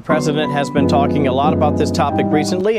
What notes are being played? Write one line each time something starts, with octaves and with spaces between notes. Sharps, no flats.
D3 F#3 B3 D4 C6
B5
F#2 D3 F3 G#3 B3
F#2 D3 F3 G#3 B3
G#2 E3 G3 G5
F#5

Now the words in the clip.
president has been talking a lot about this topic recently,